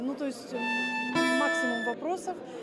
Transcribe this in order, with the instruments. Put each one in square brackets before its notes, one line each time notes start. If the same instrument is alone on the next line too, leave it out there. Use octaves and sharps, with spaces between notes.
[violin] A5
[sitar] E4 [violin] A6